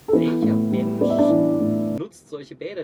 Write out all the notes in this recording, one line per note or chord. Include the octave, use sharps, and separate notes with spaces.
A4
E3 B3 B4
A2
G3
B3 D5
E5
D4 D5
E3
A2